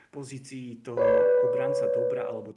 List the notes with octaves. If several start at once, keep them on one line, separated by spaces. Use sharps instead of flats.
B4 C#5 D5